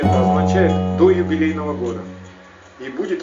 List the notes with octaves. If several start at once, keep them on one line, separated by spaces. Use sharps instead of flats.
F#2 F#5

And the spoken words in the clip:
это означает до юбилейного года. И будет